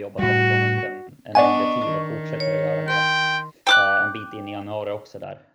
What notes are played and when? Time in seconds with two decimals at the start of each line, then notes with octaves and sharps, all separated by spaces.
0.19 A2 G3 F#4
1.35 B3 D4 D5 D#5 F#5 G#5 C#6
1.88 D#3
2.40 C#5
2.88 G5 C6
3.67 G5 D6 F#6